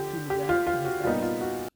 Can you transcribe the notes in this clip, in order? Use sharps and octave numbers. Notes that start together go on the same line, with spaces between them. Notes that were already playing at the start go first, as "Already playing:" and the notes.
Already playing: D3 F3 G4
G4
F4
F4
F#4
A#2 G3 B3 D#4 F4
F4
F#4